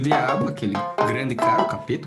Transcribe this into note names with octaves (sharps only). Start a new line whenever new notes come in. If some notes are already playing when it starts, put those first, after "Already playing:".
D#3 E4 F#5
C#5
F3
G#3 D#4
E4 E5
E5 B5